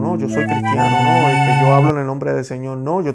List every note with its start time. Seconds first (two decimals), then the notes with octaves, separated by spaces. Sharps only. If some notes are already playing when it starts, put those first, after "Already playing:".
Already playing: A2
0.32 C#5 E5
0.47 F#5 A5
0.62 G5 B5
0.77 B2 F#5 A5
0.99 B2
1.21 C#3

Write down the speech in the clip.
no, yo soy cristiano, no, este, yo hablo en el nombre del Señor, no, yo